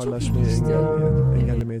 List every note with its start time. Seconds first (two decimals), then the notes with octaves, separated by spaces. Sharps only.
0.17 A1
0.60 D#3
1.03 C2